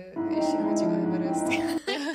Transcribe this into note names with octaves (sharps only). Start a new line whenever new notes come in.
G#2 E4
D#4
C4
D4
G#3
E4
F3
G#2
C4
D#4
G#2 E4